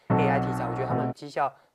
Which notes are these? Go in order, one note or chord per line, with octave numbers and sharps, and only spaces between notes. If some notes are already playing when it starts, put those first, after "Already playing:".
B1 B2 F#3 C4 F#4 A4
B2 A3 C4